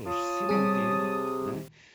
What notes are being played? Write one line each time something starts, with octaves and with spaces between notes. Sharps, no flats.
F4 C#5 A5 D#6
C3 G3 G#4